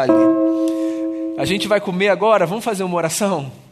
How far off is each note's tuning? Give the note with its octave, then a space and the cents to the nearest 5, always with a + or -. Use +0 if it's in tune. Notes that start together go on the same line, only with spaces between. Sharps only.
E4 -25 C5 +35